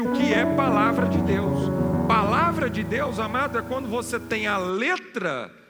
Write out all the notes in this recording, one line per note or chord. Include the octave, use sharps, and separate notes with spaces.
B3
C#4
F#2 D4
E4
F#2
E4
C#3
F#3 C#4
F#2
F#2
E2
E2
C#3
F#3
E2
E2
F#3
A2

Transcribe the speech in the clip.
o que é palavra de Deus. Palavra de Deus, amado, é quando você tem a letra